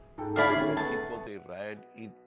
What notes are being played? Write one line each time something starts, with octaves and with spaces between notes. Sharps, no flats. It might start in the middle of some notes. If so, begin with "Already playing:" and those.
G#2 A4 G5
E4 D5 F5
D3 D#3 C#4 G#4
A3 B3 A5